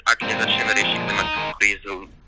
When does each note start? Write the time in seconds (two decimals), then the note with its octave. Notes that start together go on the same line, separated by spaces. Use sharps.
0.22 G#2 G3 A#3 C4
0.52 C4
0.80 A#2 F3 G#3
1.08 D#4
1.36 D#3 G#3